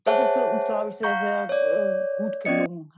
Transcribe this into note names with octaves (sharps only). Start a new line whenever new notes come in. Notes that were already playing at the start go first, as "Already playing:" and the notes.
G#4 C5 C#5 E5 F#5 A5
F5 F#5 A#5 C#6 G6
C#5 D5
B3 C#4 D5 D#5 C#7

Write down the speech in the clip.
Das ist uns, glaube ich, sehr, sehr äh, gut gelungen.